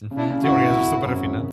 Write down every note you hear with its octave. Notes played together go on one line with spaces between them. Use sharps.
C#3
D4 E4
C#3
E4 F#4
G#1
G#1
G#1
F#2
G#1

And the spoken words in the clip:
Sí, No. porque es súper refinado.